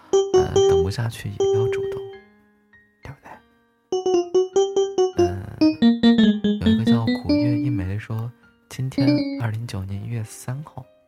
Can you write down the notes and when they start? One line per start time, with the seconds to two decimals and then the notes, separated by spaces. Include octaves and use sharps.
0.13 G4
0.34 F#4
0.56 G4
1.40 G4
3.92 F#4
4.06 F#4
4.14 F4
4.35 F#4
4.56 G4
4.76 G4
4.98 F#4
5.19 F4
5.61 D#4
5.82 A#3
6.03 A#3
6.18 A3
6.23 G#3
6.44 G#3
6.66 A3
6.87 A#3
7.07 B3
7.29 D4
8.98 C#4
9.07 D4
9.18 C#4